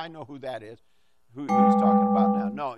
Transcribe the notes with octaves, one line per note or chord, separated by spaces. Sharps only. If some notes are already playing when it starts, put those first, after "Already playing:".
G3 G#3 B4 G5 D6